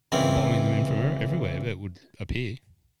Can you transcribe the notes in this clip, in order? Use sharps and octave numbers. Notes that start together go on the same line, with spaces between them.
C#2 A#2 E3 C4 C#4